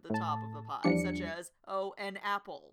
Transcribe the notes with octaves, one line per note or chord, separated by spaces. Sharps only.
A2 A5
E2 F3 G3 D4 C#7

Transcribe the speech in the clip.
the top of the pie, such as, oh, an apple.